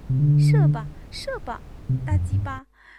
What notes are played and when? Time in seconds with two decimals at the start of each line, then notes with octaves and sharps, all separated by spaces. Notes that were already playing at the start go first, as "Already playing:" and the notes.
0.09 C3
0.19 D3
1.89 C3
2.11 F#2
2.32 G2